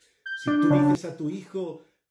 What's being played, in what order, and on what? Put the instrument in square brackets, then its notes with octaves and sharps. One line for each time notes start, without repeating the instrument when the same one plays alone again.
[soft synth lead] G6
[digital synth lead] D4
[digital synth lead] C#3 [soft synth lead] D4